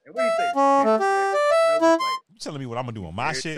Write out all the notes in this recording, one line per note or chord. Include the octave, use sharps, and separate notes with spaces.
E5
F5
C#4
A3
G4
D5
E5
E4
C6